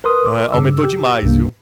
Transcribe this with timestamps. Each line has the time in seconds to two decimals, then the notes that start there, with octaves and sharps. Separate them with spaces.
0.04 A#4 B4 C6 D#6
0.26 D6
0.52 G2 C#3 E6
0.81 G4 E6
1.23 C2 G2 C3 A#3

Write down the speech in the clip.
É, aumentou demais, viu?